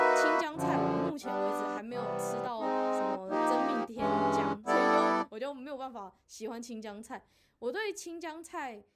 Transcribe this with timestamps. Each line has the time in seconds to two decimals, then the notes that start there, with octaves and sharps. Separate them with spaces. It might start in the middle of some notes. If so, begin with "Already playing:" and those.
Already playing: A#3 D#4 F#4 B4 E5
0.54 F#2 D3 F3
1.22 G3 B3 D4
1.91 C3 E3 G3 B3
2.59 G#3 C4 D#4
3.29 F3 A#3 D#4 G4
3.98 G2 E3 G#3 C#4
4.66 G3 B3 E4 A4 D5